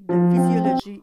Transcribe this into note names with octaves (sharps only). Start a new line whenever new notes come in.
F3
C4
C4